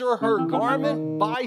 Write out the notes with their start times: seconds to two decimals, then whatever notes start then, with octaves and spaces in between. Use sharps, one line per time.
0.21 C#3 A3
0.37 E3 C4
0.53 D#3 C4
0.61 C#3
0.67 D#3 C#4
0.83 A3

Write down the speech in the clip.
or her garment by